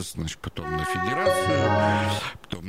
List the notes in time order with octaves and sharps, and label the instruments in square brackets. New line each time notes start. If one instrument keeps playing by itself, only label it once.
[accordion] F#4
[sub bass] F#2 [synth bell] C#5
[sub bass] G2
[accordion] E3 G#3 D#4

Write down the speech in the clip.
значит, потом на федерацию, потом